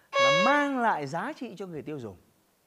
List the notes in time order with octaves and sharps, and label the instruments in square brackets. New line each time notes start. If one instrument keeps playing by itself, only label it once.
[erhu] C#5